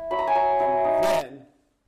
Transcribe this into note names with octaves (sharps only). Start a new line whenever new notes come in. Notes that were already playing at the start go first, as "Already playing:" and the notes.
Already playing: E4
F#3 B5
A#5
G#5
F#3 A#5
E4
D#4